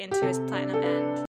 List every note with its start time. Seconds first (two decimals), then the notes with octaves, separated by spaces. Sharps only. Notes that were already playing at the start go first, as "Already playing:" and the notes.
0.11 G4
0.22 C3 A4
0.53 D4
0.74 A4
0.84 D4 B4